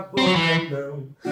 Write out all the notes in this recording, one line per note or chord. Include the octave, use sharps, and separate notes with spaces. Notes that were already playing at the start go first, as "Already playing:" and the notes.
C4
F#3
E3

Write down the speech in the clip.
boca não.